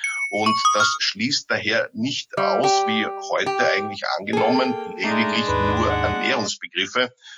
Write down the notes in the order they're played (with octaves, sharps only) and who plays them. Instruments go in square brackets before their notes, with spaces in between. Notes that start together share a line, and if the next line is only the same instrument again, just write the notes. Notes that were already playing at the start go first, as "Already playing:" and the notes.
[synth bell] C#7
C#6
D#6
F6
[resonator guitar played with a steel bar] G3
G4
G4
[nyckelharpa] A#3 G5 [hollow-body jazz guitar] G#4 A4
[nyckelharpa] G#3 D4 [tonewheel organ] A3 [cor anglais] D#4
[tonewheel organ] D#2 G#2 [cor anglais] B4
[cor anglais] F#5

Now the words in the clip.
Und das schließt daher nicht aus, wie heute eigentlich angenommen, lediglich nur Ernährungsbegriffe.